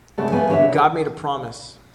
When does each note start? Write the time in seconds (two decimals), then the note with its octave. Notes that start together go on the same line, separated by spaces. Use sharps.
0.18 C#3 A3 C4 F#4 A4
0.32 E3 F3 A3 B3 G#5
0.48 D3 F#4 A4 C#5 E5
0.68 C#3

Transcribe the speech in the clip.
Well, God made a promise.